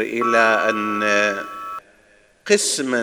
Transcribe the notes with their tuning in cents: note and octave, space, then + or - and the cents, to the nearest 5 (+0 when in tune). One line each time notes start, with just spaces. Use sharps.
C#6 +30 E6 +0